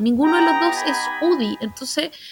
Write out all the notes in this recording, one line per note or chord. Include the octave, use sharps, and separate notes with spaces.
B3 D#4 G4 G5 A#5
G#5 B5